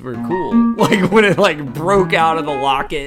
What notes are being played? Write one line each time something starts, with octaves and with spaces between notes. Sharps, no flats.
A#2
A#5
A#3
A#4
F2
B3
C#2
E3
G#2
D4
G#4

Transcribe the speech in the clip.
were cool. Like when it like broke out of the locket